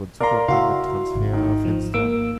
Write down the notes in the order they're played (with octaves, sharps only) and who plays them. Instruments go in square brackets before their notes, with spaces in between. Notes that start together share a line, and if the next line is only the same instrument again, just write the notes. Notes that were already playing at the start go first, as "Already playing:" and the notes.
[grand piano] A#4 A#5 [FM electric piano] D5 F5 C6
[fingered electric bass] C#3 [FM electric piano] E4 F#4 E5 [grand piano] F5 C6
[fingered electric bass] G#1
[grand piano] D#3
[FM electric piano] F3
[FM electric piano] A#3 E6 [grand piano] D7